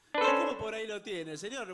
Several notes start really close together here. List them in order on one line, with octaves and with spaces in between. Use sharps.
D4 B4 A4 C5 C#4